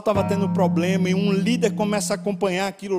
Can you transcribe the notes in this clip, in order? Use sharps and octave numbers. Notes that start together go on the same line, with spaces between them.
G#2 F3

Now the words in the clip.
estava tendo problema e um líder começa a acompanhar aquilo